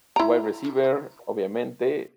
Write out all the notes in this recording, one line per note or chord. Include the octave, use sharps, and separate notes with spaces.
E4 A#5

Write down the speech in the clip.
wide receiver, obviamente.